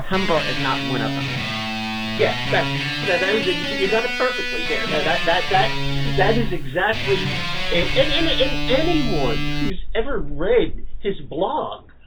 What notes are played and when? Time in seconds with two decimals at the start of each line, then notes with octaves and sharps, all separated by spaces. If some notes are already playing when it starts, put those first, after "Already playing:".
0.13 G#3
0.34 D3
0.55 C#3
1.21 C#3
1.29 B2
1.37 A2
2.19 B2
2.46 C#3
2.74 D3
3.01 B3
3.22 C#4
3.42 D4
3.63 C#4
3.84 B3
4.66 A3
4.87 F#3
5.08 F3
5.28 D3
5.48 C#3
6.93 B2
7.03 C#3
7.13 D3
7.25 D3
7.34 F3
7.54 F#3
7.75 F3
7.83 D3
7.90 C#3
7.98 D3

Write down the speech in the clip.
Humber is not one of them. Yes, that's that. That is you, you got it perfectly there. That that that that, that is exactly it. And, and and anyone who's ever read his blog